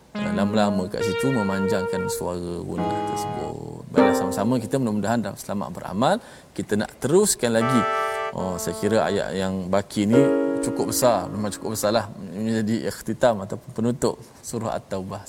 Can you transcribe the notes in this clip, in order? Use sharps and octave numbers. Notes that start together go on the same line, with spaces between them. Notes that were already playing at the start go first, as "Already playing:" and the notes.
G#3
A#4
G#2 E3 G#4
C4 A4 A#4 D5
G4 A4 D5 E5
A3
C#4 E4 G#4 A#4 C#5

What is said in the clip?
lama-lama kat situ memanjangkan suara gunnah tersebut. Baiklah sama-sama kita mudah-mudahan dah selamat beramal. Kita nak teruskan lagi. Oh saya kira ayat yang baki ni cukup besar. Memang cukup besarlah. Menjadi ikhtitam ataupun penutup surah at-taubah.